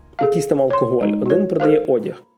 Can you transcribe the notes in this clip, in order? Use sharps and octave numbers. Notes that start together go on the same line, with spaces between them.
G#4 A4 F5
C#5 C6
G#3 D#4
F#4 C#5
A4 A#4 C5 F5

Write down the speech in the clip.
якийсь там алкоголь, один продає одяг.